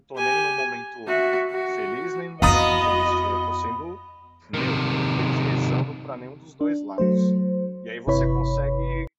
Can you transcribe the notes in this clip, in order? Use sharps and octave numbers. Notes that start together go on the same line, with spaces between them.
G4 G#5
F#4 E5
F#4
F2 B3 E4 F#4 D#5 F5 A#5 D#6
C3 D#3
D4
F#3 A3 C5
G1 C3 E4 B4 C#5 B5